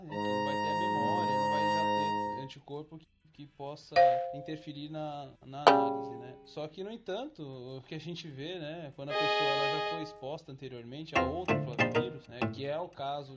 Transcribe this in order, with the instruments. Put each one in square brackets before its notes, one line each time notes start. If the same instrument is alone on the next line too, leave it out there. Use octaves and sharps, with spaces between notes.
[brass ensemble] G#2 C5 A#5
[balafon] C5 F5
[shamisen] C#3 G3
[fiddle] G#4 D#5
[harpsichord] E2 C4 F4 F5 A#5
A2 D3 F3 A3
A#1 F3 G3 D#4 A5 C6
B3 D#4 A#4
A2